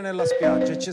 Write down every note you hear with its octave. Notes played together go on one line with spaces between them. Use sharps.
B4
C5
F#3 C4 D#4 D#5
C5